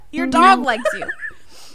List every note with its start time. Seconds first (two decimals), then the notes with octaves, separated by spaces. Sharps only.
0.18 C4
0.33 B3